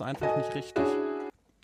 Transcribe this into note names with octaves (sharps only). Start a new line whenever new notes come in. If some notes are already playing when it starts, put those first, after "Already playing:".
F#4 A4 D#5 G#5
C#4 D4 E4 F#4 G#4